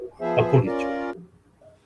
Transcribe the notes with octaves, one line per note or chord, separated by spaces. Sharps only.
F3 B3 G#4 C5 E5
C#4 F4 A#4 D5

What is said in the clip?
a política.